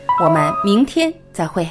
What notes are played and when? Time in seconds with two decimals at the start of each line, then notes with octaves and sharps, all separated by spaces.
0.09 B5
0.18 E6
0.27 E5
0.36 D#6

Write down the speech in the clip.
我们明天再会。